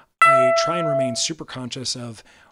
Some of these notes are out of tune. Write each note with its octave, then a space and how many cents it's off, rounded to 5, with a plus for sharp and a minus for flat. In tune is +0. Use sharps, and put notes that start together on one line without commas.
E5 +20